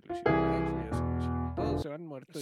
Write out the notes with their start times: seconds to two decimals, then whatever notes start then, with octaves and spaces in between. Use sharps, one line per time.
0.09 F4
0.26 C2 C3 E3 E4 G#4
0.91 E2 B2
1.57 E1 D3 F4